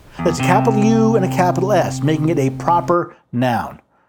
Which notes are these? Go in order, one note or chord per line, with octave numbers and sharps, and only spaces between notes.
E2
C3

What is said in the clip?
That's a capital U and a capital S, making it a proper noun.